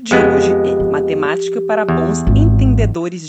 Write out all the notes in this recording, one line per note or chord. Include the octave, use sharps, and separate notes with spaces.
F2 G#3 B3 G4
F3
E2
G#1 F4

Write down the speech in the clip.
de hoje é Matemática para Bons Entendedores